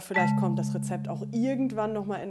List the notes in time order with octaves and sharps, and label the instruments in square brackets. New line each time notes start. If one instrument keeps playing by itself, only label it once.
[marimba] C#3 G#3 A5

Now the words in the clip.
vielleicht kommt das Rezept auch irgendwann nochmal in